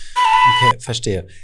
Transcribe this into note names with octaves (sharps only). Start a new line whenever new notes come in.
B5
A5
B5